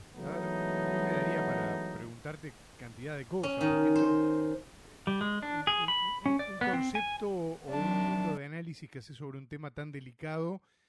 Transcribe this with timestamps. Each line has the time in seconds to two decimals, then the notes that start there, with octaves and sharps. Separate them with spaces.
0.15 E3 F#3 G#3 A3 B3 D#4
3.43 C#4
3.61 D#3
3.95 C5
5.07 G3
5.21 G#3
5.43 D4
5.67 G#4
5.88 B5
6.26 C#4
6.39 D5
6.61 B3
6.73 C4
6.95 G#5
7.69 C3 D#3 F#3 D4